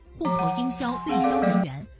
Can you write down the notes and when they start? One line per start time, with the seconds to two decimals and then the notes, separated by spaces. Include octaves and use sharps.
0.25 F3 A#5 D6
0.39 F#5
0.89 G#5 C6
1.08 C4 G#4 F5 F#5
1.24 A4 D5 F5 D6
1.42 F#3 A3 A#3 D5 G5 D6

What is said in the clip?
户口应销未销人员。